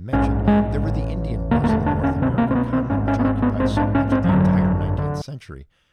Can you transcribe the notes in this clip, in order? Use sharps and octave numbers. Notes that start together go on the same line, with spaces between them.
A#1 G#2 C#4
G#3
A1 A2
E1 D2 D3 A#3
A#3
A3
D4
C#4
C2 B2 C4
A#3
C4
B3
C4
G#1 G#2 C#4
C#4
B3
C4
B3
A#1 G#2 C4
D4
C#4
C4
F3
G#1 F#2 D3 F#3
D3